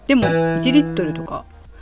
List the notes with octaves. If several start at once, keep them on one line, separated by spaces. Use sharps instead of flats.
E3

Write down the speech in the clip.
でも1リットルとか